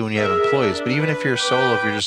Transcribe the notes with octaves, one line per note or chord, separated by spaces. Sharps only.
G#4 A#4 E5
D4
B4
G5 D6